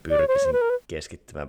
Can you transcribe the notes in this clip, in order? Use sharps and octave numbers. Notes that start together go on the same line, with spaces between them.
D5
C#5
C5
C#5
C5
B4
A#4
B4